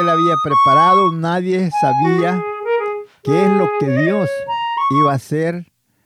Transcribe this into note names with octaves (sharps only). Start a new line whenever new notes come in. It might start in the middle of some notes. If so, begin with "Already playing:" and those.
Already playing: D#6
C#6
G#5
F#4
G#4
A#4
G#4
G#4
C#5
D#5
C#5
A#5
C#6
C#6